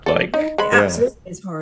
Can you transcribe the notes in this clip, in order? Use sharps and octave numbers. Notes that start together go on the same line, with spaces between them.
A4 D5
D#4
G#3 B5